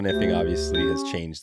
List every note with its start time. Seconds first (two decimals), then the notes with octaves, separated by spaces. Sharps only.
0.09 D2 G4
0.42 D2
0.75 C#4 G4